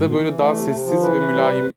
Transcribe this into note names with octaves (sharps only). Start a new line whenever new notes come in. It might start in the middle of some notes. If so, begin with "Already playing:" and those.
E3
E3
A3
C3
C3
F3
E3 B4
E3
G3
C3